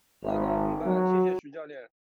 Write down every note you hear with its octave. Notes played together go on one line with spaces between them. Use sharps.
G#1
F#3